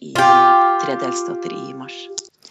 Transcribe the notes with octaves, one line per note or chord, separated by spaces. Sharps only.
F4 G4